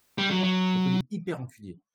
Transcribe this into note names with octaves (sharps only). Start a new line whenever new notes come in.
G3
F#3
F#3